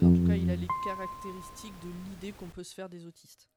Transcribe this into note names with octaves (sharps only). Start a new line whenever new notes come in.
F2
C6